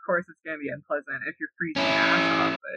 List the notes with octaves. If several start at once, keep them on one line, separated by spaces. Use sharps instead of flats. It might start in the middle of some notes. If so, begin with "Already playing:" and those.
C#4 E4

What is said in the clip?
course it's going to be unpleasant if you're freezing your ass off, but